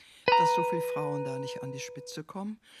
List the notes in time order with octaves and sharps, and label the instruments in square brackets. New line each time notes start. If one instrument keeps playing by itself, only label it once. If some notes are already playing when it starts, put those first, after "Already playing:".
[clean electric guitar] B4 A#5